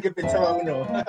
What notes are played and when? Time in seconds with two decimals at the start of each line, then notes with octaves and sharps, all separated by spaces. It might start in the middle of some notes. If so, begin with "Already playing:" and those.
0.22 E2 G2 C4 D4 G#4 E5
0.41 F5 G5
0.66 F4 B4
0.84 G#3 A#3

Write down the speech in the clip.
qué pensaba uno.